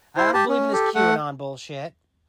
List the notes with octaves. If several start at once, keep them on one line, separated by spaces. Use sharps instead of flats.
E4 C5
G4 A5
C#4
G4 A4
A3 F#5